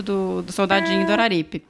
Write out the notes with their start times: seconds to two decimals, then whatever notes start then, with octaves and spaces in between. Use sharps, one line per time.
0.72 E4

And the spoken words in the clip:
Do, do soldadinho do Araripe.